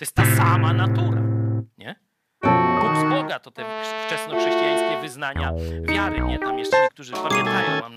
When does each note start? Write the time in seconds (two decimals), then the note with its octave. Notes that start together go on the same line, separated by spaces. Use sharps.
0.18 A2 C3
2.43 F#2 B2 F3 F#4 A4 G5
2.77 D#3 A5 D#6
3.58 A3
4.33 A3 F4 F#4
5.36 E2
5.88 D#4 C#7
6.17 B1
6.42 G4
6.73 C5 A5
7.12 F#3 A3 D#4
7.30 B2 D#3 G3 G#4 D6 C7 D#7
7.46 A4 G#5
7.67 D#3 C#4